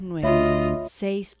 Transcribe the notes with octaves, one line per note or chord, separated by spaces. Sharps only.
D2 F4 C#5 D#5 E5 B5